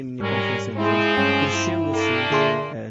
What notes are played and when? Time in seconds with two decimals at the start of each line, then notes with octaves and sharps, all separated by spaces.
0.21 G#2 G3 G#3 C#4 A#4
0.77 F3 G#3 C4 E4
1.17 G2 C#4 G5
1.53 E4
1.94 A3 A#3 D4 A4
2.30 A#2 D3 G#4 E5 C6